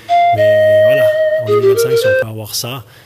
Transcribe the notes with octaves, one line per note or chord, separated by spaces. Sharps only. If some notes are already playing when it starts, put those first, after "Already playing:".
F5
D#5
G#4
G4
A#4
A#4
C5